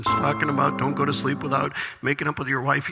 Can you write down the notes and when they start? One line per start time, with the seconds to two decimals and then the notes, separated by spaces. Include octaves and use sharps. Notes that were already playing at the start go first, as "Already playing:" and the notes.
0.06 A2 C6 E6
0.50 G3 C4
0.94 A2
1.39 G3 C4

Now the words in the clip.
it's talking about don't go to sleep without making up with your wife.